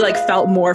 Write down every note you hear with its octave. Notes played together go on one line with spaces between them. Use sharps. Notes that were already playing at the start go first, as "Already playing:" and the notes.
Already playing: F4 G#4 B4
D#5
F5